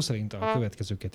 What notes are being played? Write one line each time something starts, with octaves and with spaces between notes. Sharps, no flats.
A3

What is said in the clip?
szerint a következőket